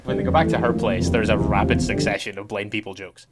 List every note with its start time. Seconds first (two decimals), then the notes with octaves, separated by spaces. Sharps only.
0.08 D3 G3
0.23 F2
0.39 E3 A3
0.54 G2
0.69 F3 A#3
0.85 F1
1.00 F2 E3
1.04 G3
1.16 E1
1.31 D2 C3 E3
1.46 E1
1.62 E2 C3 F3
1.77 G1
1.91 D3 G3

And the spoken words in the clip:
When they go back to her place, there's a rapid succession of blind people jokes.